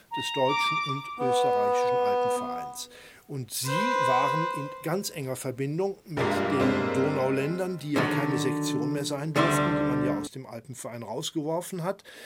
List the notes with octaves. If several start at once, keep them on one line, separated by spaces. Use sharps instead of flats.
A#5
D6
B3
B4 C5
A#1 G2 G3 G#3 A#3
G3 G#3 C4
D3 D#3 F#3
D2 D3 G3 E5 C6